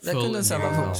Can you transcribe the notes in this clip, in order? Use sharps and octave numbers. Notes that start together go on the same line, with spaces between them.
G2 D#4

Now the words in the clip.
Dat kunnen we zelf geval.